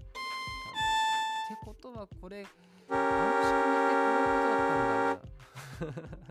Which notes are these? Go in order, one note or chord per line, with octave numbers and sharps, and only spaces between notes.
C6
A5
C#4 G4 A#4